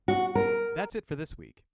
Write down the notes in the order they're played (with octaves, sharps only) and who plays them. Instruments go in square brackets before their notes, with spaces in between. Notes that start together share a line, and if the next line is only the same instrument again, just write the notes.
[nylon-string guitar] F#4
A#4